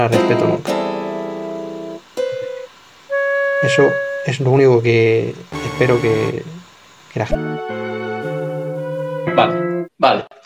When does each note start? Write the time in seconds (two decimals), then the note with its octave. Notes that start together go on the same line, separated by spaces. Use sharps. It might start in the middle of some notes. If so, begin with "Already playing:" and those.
0.12 F3 F#3 G#3 C4 D#4 E4
0.67 E2 G3 C4 E4 G#4 A4
2.17 B4 C5
3.10 C#5
5.52 D#2 D3 C#6
7.30 D#3 A#3 D#4 F#4 A4 F#5
7.69 A2 C5
8.23 D3 D#3 C5
8.79 B4
9.27 F3 E4 E5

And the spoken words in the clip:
al respeto nunca. Eso es lo único que espero que, que la gente... Vale, vale.